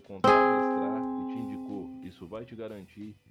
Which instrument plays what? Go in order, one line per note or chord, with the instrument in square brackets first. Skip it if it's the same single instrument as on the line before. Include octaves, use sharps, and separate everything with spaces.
[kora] C4 G#4